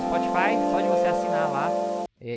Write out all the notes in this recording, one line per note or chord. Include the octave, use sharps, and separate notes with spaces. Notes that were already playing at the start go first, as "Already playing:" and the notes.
Already playing: G2 F3 A3 C4
D4
C5
D5
D5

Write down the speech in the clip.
Spotify, só de você assinar lá, é,